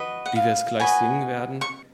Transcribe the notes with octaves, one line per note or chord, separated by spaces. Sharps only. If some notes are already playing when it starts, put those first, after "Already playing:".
Already playing: F#4 B4 D#5
F#5
F5
F#4 B4 D#5 G#5
C#6